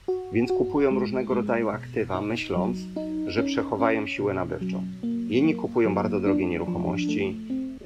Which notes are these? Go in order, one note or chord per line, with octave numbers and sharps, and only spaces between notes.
F#4
F#4
G#3
G#3
B2
D#4
F#3
D#4
C#4
C#4
B2
F#3
A#3
A#3
F#3
D4
F3
A3
C4